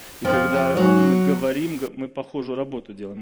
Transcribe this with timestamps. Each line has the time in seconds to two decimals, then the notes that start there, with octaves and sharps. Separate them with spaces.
0.24 F2 F3 F4
0.50 F2
0.76 G#2 F#3 F#4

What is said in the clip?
И когда мы говорим, мы похожую работу делаем.